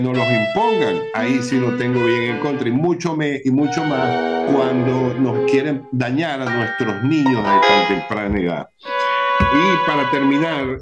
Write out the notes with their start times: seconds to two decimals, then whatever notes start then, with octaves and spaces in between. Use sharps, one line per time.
0.14 E5
0.59 A4
1.15 B3
1.50 B3
1.95 B4
2.26 D3
3.61 A#4 F#5 G5
3.91 E2
4.44 F3 G#4
5.31 C4 G#4
6.46 G4 F6 A#6
7.26 A#5
7.45 E3 G4 B4
7.62 F3 G#4 F6 D#7 F#7
8.87 B4 C#5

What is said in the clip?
nos los impongan, ahí sí lo tengo bien en contra, y mucho, me, y mucho más cuando nos quieren dañar a nuestros niños de tan temprana edad. Y para terminar,